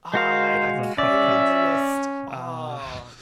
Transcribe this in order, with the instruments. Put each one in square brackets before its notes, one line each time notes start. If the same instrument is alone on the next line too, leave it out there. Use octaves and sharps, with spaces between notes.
[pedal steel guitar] G#3 F#4 F5 [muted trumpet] A#4 [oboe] C5
[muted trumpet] C#4 [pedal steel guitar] D5 [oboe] E5